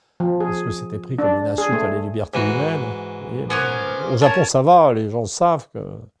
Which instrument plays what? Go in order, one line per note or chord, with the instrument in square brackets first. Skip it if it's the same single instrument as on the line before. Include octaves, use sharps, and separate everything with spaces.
[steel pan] F3
G#4
D4
G#4
A3
[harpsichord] G#2 E3 F#4
[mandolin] B3 C#4 A#4 [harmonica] C5 G#5 D6
[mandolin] C#4 A#4 A5 [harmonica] C#5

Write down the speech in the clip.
parce que c'était pris comme une insulte à la liberté humaine. Vous voyez Au Japon, ça va, les gens savent que